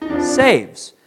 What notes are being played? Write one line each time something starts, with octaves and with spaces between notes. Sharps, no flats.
D#4
F2 F3 D4
D4